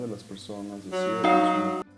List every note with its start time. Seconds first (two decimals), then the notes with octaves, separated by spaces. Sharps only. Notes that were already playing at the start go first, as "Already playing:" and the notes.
0.92 F#3
1.24 F#3 D#4 F5